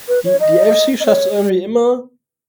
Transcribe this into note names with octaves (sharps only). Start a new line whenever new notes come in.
B4
C#5
D#5
D#5
C#5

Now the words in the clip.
die, die AFC schafft es irgendwie immer,